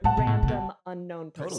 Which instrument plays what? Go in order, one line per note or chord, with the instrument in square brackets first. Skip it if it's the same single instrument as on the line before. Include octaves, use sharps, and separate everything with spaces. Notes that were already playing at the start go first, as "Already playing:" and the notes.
[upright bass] A2 [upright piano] F#5 A5
[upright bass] B2
A2
C3
B2